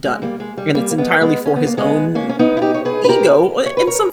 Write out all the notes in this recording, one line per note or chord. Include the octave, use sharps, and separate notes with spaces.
G#3
G3 A#3
G#3
G3
G3 A#3
A#3
G#3 B3
G#3 B3
C#4
B3
A#3
G#3 B3
A#3 C#4
C#4
B3 D#4
E4
D#4 G4
C#5
G#4 B4
B4
G4 A#4
C#5
B4
A#4 C#5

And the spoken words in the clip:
done, and it's entirely for his own ego and some